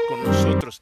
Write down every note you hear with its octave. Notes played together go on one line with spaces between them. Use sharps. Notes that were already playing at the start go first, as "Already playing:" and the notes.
Already playing: A#4
F#2 D#3 G3 C4